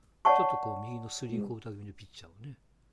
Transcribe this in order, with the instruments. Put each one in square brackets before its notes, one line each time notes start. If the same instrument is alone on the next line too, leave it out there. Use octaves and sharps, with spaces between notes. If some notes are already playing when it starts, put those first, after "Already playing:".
[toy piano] C#5 D5 F#5 A5 C#6